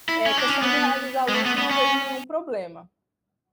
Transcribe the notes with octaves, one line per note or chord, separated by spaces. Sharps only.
E4
C#4
D4
C#4
B3
G#3
A3
B3
B3
C#4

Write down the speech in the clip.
é, questão de realizar lucro, não vejo nenhum problema.